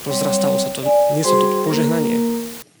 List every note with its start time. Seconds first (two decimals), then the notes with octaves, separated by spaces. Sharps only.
0.08 F#3 G3 C4 C#5
0.83 D5 G#5
1.24 G3 F#4 G#4 C5 C6
1.67 A#3 A#4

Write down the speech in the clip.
Rozrastalo sa to, nieslo to požehnanie.